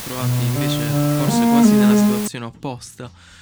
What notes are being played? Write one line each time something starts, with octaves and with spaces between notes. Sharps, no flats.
B2
D3
D3
A#3
G#3